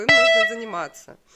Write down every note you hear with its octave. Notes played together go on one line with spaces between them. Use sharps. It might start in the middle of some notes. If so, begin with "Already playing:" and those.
E5